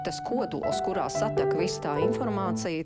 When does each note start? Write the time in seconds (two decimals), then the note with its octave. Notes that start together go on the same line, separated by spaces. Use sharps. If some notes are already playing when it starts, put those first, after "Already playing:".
Already playing: D3 F#5
0.28 A3
0.63 E5
0.72 G3 F#5
0.93 G5
1.15 D3 E5
1.37 G4
1.58 G3 A4
1.96 B4
2.01 A2 A4
2.45 A3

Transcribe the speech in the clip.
tas kodols, kurā sataka viss tā informācija,